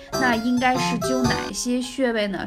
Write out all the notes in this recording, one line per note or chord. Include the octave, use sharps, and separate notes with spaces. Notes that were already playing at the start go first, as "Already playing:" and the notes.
C2 G4 E5 G5
F5
A5
F3 A4 G#5
G4 E5
B3 D4 F#4 G5 A5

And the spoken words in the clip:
那应该是灸哪些穴位呢？